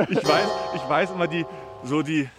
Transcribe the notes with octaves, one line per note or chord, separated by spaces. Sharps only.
C2 F#2 G3 D#5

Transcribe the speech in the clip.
ich weiß, ich weiß immer die, so die,